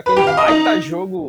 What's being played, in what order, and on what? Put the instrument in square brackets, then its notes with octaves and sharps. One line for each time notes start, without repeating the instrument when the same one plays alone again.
[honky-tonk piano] B4
G4
F5
D#5
D#4